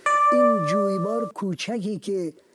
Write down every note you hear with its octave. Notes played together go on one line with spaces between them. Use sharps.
D5